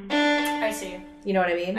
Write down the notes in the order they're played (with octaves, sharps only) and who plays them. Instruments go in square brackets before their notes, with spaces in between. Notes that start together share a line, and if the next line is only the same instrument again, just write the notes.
[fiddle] D4